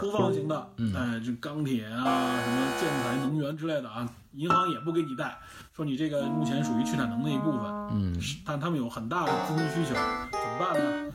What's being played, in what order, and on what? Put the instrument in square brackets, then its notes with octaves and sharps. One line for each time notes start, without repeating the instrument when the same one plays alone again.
[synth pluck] B2 G3
[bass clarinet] C#2 [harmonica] C#5 F#5 G#5 [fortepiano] F5 D6
[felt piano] E6
[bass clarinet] A#3 [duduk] E4
[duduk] D#4
G#3
[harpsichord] F#2 D#3 F#3 [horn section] C4 D4 C#5
[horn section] A3 C4 [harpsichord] F#4
[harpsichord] B3 D4 E4 [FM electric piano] C7
[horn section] G4 A#4 D#5 [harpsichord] G#4
[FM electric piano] D4 D5 [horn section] D#4 F#4 F#5 [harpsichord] A#5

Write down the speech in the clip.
粗放型的，哎，这钢铁啊，什么建材、能源之类的啊，银行也不给你贷，说你这个目前属于去产能的一部分，嗯，但他们有很大的资金需求，怎么办呢？